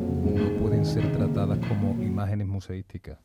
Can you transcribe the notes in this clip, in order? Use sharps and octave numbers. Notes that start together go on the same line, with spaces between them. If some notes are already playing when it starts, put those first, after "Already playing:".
Already playing: F2 F#3 A#3
C#3
G#2
G#2
G#3
D#3
D#4
C#3
A#3
F3
A#2
A#2
A#3
F#3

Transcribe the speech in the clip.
no pueden ser tratadas como imágenes museísticas.